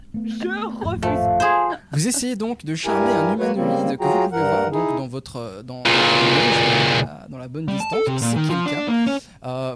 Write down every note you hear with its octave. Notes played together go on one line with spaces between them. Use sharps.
A3 B3
G#1 F2 A2
F3 A3 B4
G#4 C5
G2 E4 G4 A#4 G#5
F#3 A#3 F#4 B4 C#5
C#3 G3 A#3 C4
F#3 F4 F#4 G#4 G5 A#5
G2 A#4 F#5
D#4 E4 G#4
C#2 A#2
G3
A5
A4
C3
A#2
D#3
F3
D4
A#3
C#4